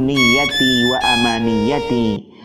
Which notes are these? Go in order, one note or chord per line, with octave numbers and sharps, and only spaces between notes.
C#6
A6
G#5
A#4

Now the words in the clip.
niyati wa amaniyati